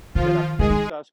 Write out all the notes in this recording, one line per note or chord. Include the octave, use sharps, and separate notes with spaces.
D#3 F3 F4
D#3 G#3 G#4
D#4